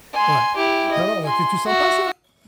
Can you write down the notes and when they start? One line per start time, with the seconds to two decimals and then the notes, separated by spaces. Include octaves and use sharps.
0.14 G#5 C6
0.56 E4 G4
0.91 D#5
1.26 G#5 C6
1.67 F#4 E5